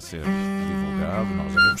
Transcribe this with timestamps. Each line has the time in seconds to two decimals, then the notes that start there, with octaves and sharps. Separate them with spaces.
0.24 G3
1.13 G3
1.57 F6